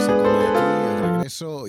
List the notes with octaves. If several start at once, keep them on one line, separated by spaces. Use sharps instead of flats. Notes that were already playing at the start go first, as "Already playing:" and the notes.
Already playing: G#3 B3 D4
G#4 B4
A4 C5
A4
B4
F4 A4
F3 F4 A4